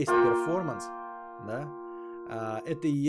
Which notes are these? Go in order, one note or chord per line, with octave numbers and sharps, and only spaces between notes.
A#3 F4 G5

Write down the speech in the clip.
есть перформанс, да, а, это и